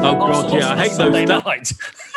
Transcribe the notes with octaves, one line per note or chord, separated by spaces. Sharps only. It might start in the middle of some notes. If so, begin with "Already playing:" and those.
Already playing: D3 F#3 B3 E4 E5
F#5
E5
E3 G3 B3
E3 A3 C#4 E4